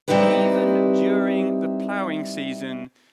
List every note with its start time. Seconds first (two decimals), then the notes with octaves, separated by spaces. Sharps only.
0.08 G3 C4 D#4 E4 G4 B4